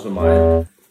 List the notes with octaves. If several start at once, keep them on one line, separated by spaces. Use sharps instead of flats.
E2